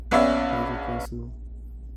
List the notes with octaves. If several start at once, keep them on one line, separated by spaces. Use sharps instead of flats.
A#1 B3 C#4 D5 E5